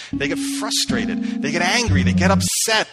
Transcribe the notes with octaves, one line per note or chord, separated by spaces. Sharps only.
C#4
G#3 A#3 C4
F#2 E3 F3